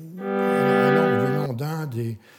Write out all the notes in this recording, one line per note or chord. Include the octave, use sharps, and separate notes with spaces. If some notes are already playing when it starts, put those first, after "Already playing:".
G3 B3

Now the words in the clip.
allant, venant d'Inde et